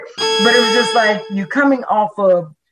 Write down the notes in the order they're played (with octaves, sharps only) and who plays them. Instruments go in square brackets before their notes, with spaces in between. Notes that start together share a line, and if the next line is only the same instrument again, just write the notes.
[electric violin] A4 G#6